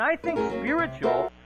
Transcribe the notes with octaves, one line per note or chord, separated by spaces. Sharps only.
E4 B4
F#2 A#2 A3 G#4 A#4
F#3 A#3 C#4
B4
C3
F4 F#4 A4 A#4 C5 E5